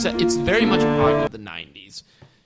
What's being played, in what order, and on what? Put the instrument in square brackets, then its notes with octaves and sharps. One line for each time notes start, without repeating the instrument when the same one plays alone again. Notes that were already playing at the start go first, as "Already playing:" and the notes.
Already playing: [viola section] A#3
[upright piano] F4
[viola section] D3 [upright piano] A#3
[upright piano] E4